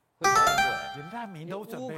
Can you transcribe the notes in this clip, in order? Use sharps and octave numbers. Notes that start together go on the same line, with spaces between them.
G4
A4
F5
G5